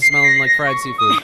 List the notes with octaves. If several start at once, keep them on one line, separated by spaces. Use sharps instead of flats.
C7
C7
A#6
A#6
C#6
D#6